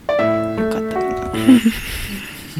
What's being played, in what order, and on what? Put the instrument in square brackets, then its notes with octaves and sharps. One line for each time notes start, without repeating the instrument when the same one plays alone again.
[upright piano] D5
[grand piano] A2 [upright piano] E5
[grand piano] A3
F#4
A2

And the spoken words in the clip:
良かったかな。